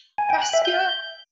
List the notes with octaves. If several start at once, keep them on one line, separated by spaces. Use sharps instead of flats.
G#5
G5
F#6
E5
G6